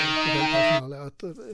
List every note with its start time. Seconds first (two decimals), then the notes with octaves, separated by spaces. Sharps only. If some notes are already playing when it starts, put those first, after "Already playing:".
Already playing: D#3
0.16 D#5
0.28 D#5
0.40 G5
0.52 E5